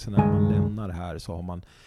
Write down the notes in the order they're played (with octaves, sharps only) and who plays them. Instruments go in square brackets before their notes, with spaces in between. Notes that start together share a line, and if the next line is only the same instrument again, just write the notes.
[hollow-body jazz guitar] C#2 G2 D#3 G#3 G#5